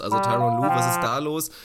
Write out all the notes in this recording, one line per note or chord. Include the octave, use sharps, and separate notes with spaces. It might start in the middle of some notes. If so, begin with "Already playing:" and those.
G3 B5
F5
G3
F3 G5